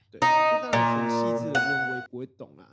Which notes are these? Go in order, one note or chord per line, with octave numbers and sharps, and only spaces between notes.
D#4
A#2
F#5